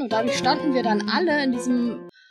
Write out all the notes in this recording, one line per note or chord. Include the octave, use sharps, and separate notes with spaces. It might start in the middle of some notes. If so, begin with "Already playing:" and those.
C3 C4 C5
D5
C#4 C#5
F3
C4 C5
F3
G#3
A3
F3
F3 B3 B4
C4 C5
E4
D4 D5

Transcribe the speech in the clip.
Und dadurch standen wir dann alle in diesem